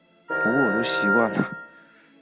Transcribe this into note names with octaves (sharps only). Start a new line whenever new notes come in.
C2 D#3 A#5 F6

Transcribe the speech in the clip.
不过我都习惯了。